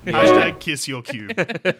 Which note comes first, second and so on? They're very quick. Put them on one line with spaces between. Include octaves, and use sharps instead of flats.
C#5 D#4 F#4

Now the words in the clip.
Hashtag kiss your cube.